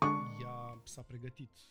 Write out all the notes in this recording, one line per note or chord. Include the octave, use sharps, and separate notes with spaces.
D3 G#3 D4 C#6